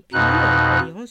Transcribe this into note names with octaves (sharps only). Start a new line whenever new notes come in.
F2 B2 D#4 F#6